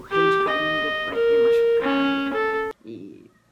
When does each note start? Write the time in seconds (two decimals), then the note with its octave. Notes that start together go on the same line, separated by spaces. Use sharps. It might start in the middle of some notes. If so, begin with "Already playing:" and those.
0.12 G4
0.48 D#5
1.14 A#4
1.82 C#4
2.33 A4